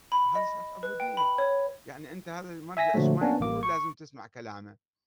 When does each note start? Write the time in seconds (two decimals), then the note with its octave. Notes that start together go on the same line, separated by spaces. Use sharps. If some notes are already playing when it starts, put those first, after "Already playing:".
0.12 B5
0.35 D#5
0.83 B4
1.00 G5
1.17 B5
1.38 C#5
2.77 E5 G#5 A#6 B6
2.94 A#2 D3 F3 F#3 A3
3.21 A#3 B3 C#4 D4
3.40 A1 A#3 D6
3.63 C#6